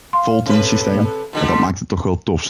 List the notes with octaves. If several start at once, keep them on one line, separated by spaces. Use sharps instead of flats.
F5 C6
C3 A4 B4
A4
A#2 D3 G3 D#4